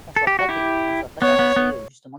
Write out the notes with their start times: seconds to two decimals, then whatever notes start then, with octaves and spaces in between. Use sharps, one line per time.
0.16 A4
0.27 G4
0.39 F#4
0.49 E4 G4
1.22 B3 C#5
1.39 B3
1.56 B3